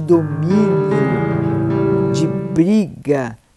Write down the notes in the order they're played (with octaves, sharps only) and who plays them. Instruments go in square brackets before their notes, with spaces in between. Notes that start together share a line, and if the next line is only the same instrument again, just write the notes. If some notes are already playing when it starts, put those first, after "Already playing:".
Already playing: [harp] G#2 D#3
G#1
D#3
[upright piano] G3 [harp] A3
[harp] C#3
[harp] E3 [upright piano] G#3
[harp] E2
A2
A2
[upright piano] G3 [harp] C#4
[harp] F#3
G3
G3